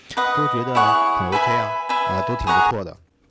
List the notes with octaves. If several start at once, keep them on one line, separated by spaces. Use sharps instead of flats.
B4 D#5 F#5
E4 G#4 C#5 F#5
B4 E5 G#5 B5
B4 E5 G#5
G#4 C#5 F#5 A#5